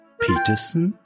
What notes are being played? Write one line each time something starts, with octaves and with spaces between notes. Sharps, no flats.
A#4
F4
G5